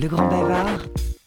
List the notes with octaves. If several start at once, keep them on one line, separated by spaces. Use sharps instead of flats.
F2 D4
F4 A#4 D5